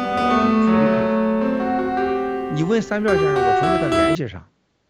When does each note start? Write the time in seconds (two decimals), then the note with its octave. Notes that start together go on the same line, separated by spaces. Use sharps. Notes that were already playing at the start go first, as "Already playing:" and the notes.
Already playing: G3 B3
0.17 B3
0.30 A3
0.67 F#3
0.86 A3
1.41 C4
1.60 F#4
1.79 F#4
1.97 G4
3.08 G4
3.36 F#4
3.63 E4
3.92 E4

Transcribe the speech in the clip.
我就绝对佩服。你问三票先生，我从跟他联系上，